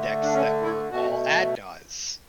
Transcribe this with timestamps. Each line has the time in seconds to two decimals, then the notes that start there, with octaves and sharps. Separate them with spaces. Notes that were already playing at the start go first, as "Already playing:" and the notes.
Already playing: D3 A3
0.23 D4
0.33 C#4
0.62 E4
0.89 B2 A3 F#4